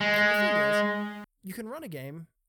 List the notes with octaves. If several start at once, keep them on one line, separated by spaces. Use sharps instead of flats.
G#3